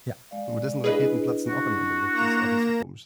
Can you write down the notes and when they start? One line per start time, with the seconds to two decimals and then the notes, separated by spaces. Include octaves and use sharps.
0.31 G#3 D5 F5
0.84 D4 E4 G#4 B4 D#5
1.49 F#4
2.13 A#3 A#5 E7